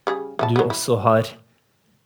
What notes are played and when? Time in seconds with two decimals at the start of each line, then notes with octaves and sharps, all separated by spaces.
0.07 C#3 G3 G#4
0.39 E3 B3 A5
0.56 F#3 B3
0.70 E4